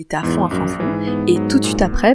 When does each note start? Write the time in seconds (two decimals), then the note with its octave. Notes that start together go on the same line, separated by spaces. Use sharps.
0.23 E2 G#2
0.51 A#1 F#2
0.80 G#2 E3
1.07 B3
1.36 F#3
1.64 A#2
1.92 B3